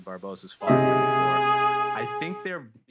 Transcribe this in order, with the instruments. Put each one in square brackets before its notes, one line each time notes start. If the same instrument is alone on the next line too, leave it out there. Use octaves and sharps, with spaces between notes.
[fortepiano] C3 D#5 E5 [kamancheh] G#4